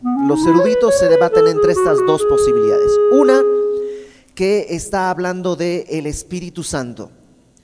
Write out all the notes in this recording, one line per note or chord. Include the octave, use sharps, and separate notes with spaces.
B3
C#4
D#4
E4
C#5
B4
C#5
C#5
B4
A4
G#4
F#4
G#4
F#4
G#4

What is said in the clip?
Los eruditos se debaten entre estas dos posibilidades. Una que está hablando de el Espíritu Santo.